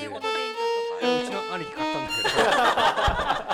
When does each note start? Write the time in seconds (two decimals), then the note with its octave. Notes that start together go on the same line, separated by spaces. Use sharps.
0.22 A4
0.56 A#4
1.01 B3
1.32 A4
1.76 D#4
2.10 F6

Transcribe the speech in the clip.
英語の勉強とか。うちの兄貴買ったんだけど